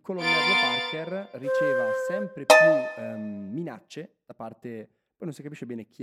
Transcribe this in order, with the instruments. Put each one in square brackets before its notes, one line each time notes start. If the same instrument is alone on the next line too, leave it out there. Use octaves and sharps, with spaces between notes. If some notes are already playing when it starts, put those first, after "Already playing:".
[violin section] B3 A#4 F5 C6 A6 D7
[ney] C5
[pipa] D#5 A5